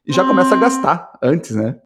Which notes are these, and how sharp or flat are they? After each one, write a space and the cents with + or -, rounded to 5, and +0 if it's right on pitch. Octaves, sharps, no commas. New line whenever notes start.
C4 +15